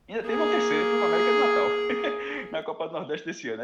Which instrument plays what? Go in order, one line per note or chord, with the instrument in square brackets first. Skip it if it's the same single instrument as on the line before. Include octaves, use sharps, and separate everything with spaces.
[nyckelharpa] A#3 G#4